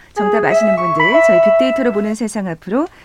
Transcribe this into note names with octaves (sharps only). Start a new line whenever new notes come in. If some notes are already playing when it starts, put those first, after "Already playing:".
G#4
E5
C#6
B5
E5